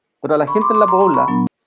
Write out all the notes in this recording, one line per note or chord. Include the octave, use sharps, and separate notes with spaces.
B5 C#6
C6 D6
C6 D6
A#5 C6
A#5 C6
B5 C#6
A#2 F#3 B3 D4